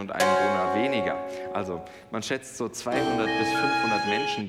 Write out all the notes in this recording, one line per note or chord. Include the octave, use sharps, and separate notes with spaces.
C#4 F#4 C5
C2 D3 G5
G#5 G#6 A#6 G7
F6 F#6
G#4 F#7 G7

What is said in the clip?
und Einwohner weniger. Also man schätzt so 200 bis 500 Menschen,